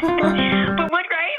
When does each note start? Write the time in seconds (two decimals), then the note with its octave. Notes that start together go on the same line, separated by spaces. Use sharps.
0.08 F4
0.23 G3
0.38 C4
0.52 G3
0.68 G3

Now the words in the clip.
but what, right?